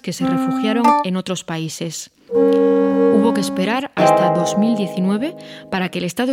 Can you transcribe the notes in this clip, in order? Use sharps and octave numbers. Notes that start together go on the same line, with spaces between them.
C4
D4 D5
G3 C#4 A#4
D#3 E3 G#3 C4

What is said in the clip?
que se refugiaron en otros países. Hubo que esperar hasta 2019 para que el Estado